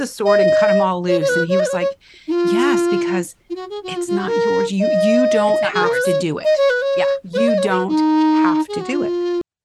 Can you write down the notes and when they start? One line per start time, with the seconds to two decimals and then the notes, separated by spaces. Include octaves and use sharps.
0.25 D#5
1.08 C#5
1.21 C#5
1.28 B4
1.49 C#5
1.59 D#5
1.66 B4
1.69 C#5
1.80 C#5
2.27 D#4
2.31 F4
3.50 F4
3.55 F#4
3.69 G#4
3.83 F#4
3.96 F4
4.07 F4
4.17 F#4
4.27 A#4
4.79 D#5
5.73 G#4
5.84 A#4
5.93 B4
6.04 C#5
6.44 D#5
6.57 C#5
6.69 B4
6.82 C#5
7.33 B4
7.37 C#5
7.48 D#5
7.58 C#5
7.69 B4
7.88 D#4
8.68 G#4
8.80 F#4
8.92 F4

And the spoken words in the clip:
a sword and cut them all loose. And he was like, Yes, because it's not yours. You you don't not have yours. to do it. Yeah. You don't have to do it.